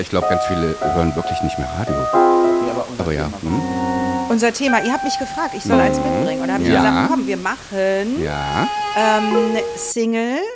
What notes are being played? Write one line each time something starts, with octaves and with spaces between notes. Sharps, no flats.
D#5 F#5
E5 F#5
F#5
D#5
C4 F4 G#4 B4
E5
F#2 C4 F#4 A#5
G5
C4
G#4
F#4 A#4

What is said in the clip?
Ich glaube, ganz viele hören wirklich nicht mehr Radio. Nee, aber unser Aber ja, Thema, hm? was ist unser Thema? Unser Thema, ihr habt mich gefragt, ich soll eins mitbringen. Und da habe ich Ja. gesagt, komm, wir machen Ja. ähm, Single